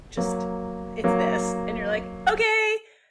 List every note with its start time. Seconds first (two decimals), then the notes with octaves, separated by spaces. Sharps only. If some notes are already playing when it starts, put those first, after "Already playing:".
0.17 F#3 A#3
1.04 F#3 A#3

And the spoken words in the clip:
Just, it's this. And you're like, okay,